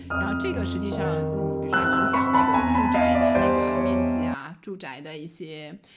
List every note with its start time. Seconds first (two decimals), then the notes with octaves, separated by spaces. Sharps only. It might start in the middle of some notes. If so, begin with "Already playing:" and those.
Already playing: F2 C#3
0.10 F2 D#6 F6
0.51 F2
0.92 D#3
1.32 G3
1.73 C4 E6 F#6
1.93 E6 F#6
2.13 C4 B5 C#6
2.33 A5 B5
2.54 E2 G#5 A#5
2.75 A5 B5
2.94 E2 D#5 F5
3.15 D5 E5
3.35 G3 C5 D5
3.76 E2 C#5